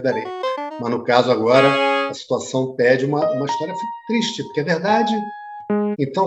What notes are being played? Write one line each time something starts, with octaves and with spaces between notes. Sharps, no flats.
A5
F#4
C5
D4
D#4
C#4 G#4
D#5
A#5
G#5
G#3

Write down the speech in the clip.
darei. Mas no caso agora, a situação pede uma, uma história triste, porque é verdade. Então,